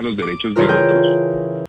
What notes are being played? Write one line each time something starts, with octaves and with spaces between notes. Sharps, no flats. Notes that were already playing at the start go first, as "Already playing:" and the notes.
D6
G2 C#3 E3 F4 A#4 F6
G#4 G5 G6